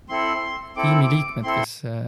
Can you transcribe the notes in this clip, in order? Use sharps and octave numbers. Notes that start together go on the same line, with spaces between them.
C4 E4 A4 C6
C4 E4 A4 D6
D6
C4 E4 A4 C6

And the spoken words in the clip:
tiimiliikmed, kes,